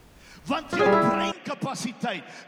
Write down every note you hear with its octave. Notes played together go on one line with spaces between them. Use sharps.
F4
G#4
G3
E4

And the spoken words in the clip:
Want jou breinkapasiteit